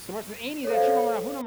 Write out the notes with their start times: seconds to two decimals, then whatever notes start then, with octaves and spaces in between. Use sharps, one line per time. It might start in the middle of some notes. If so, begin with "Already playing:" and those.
0.64 C#5
0.67 A4
0.70 C5
0.72 F5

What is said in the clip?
So versus Aini that Shuvam Rahuna